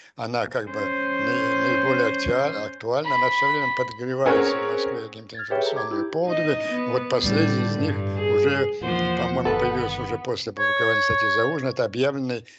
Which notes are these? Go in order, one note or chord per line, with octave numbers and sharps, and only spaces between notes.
C#4 C5
B5
C4 C#4 G#4 A#4 C#5 F#5
F6 G#6 A6
G4 G#4 B4 C#5 E5 G5
A4 A#5
D6 G#6
E4 G4
D#4 D#5
B3
A2 D3 G3
G2
G#4
E2 A#2 F3 C5 F#5
G1 D#3 B3 A4 B4
C#5